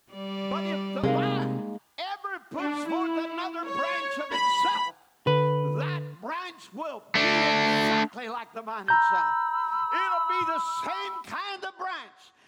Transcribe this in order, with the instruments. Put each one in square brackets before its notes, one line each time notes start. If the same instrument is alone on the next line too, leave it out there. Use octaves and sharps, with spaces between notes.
[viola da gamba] G3 D5
[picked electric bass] C3 [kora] G#3 A#3 D#4
[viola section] D4
E4
C#5
B5
[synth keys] D3 [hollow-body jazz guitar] B4
[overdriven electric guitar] A3 D4
[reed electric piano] A#5 G6 [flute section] B5 E6